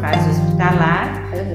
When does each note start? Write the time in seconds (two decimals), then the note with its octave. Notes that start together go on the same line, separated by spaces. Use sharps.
0.13 D#3 F3 F5